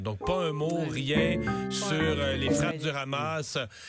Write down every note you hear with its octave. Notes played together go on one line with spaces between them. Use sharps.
G#4 G5 C6
D#3
D2 A#2 A4 C#5 A6 C7
C3 G3 G5 D#6 G6
F1 C#6 F#6 A#6
D3 D#3 A3 A#4 D5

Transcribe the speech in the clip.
Donc, pas un mot, ouais. rien pas sur euh, les frappes du Hamas.